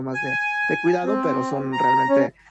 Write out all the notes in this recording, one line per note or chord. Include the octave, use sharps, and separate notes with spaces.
G#5
C4
A#5
C#4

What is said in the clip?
más de, cuidado, pero son realmente,